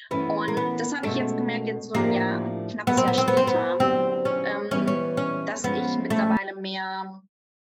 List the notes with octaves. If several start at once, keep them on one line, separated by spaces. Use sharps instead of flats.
E3 A3 B3 C#4 E4
A#3
B3
B2 G#3 A3 C#4
A2 F3 A3 A#3 D4 G4
A2 F#3 A#3 B3
C4
B3
C4
B3
C4
B3
D3 F#3 B3 C4 E4 G4
C#4
E3 G3 B3 C#4 D#4
C#4
C#4
F3 G#3 B3 C#4
A3